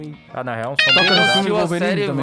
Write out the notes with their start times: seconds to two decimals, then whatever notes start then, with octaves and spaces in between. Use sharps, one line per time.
0.80 D#5
0.89 F5
0.98 G#5
1.08 F#5
1.17 G5